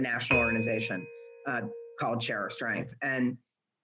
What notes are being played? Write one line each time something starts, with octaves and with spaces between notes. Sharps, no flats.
A#4 C5 D#7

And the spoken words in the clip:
national organization uh, called Share Our Strength, and